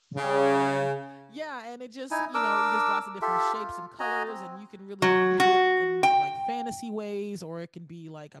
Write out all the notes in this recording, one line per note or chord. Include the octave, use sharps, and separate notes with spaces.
C#3
D#4 E4 G#5
D4 A#4 D6 E6
F4 G4 A4 E5
F4
F#4 D#5 G#5 A#5
C4
F#3
F#4
G5